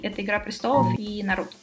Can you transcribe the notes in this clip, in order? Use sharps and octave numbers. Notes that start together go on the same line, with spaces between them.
A#2 F#3 A#5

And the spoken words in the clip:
Это Игра престолов и Наруто.